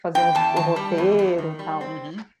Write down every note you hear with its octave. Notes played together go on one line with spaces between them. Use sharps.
E2 G5
E2 A5
D#3 A5
G3
E2
E2
D#3
G3
C4